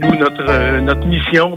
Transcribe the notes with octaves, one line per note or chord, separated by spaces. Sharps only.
D3 F5 A#6
D2 A2 A4 E5 A5